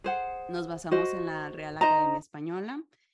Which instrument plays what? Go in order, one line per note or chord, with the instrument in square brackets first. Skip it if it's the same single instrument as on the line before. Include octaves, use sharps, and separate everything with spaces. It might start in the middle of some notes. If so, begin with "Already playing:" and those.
[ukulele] G#4 C5 F#5
F#4 C5 D#5
D#4 C5 D#5 A#5